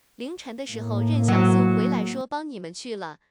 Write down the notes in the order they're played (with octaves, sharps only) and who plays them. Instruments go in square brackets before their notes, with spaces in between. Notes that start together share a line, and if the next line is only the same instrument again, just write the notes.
[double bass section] A2 A#3
[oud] F#3